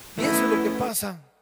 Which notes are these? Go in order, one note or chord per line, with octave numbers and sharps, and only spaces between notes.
E2 A3 B3 C#4 D#4 E4